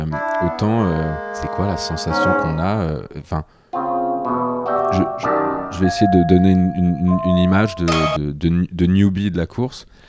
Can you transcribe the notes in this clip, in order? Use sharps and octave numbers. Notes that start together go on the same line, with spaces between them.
D4 E4
B3
G#3 A#3
E2 G#2 C#4
C#3 C4 F4
E2 B2
F#4 G4 D5 E5 G5
F#2 D#3 G4 D5 A5
F5 G#6
E5 C6
D#5 E5 G#5 C#6